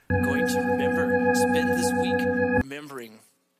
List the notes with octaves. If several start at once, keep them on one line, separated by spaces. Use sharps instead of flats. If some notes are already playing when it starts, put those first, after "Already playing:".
F#2 B3 G#5